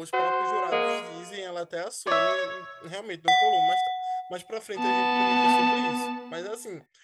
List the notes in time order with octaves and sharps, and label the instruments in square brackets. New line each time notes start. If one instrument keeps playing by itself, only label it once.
[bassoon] F#4 [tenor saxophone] C5
[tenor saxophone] G#3 [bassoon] A#3
[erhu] C#5 [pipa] D5 E5
[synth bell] F#5
[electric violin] B3 A5